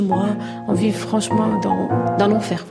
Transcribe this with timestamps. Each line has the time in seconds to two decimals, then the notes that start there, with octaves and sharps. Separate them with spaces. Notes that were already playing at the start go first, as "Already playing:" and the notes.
0.11 A#2 F3 A#3 G#5
0.71 A#2 F3 A#3
1.30 A#2 F3 B3 A#5
1.51 A#5
1.70 G#5
1.90 A#2 F3 B3 F#5
2.06 F5
2.20 F5
2.35 F5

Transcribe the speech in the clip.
moi. On vit franchement dans, dans l'enfer.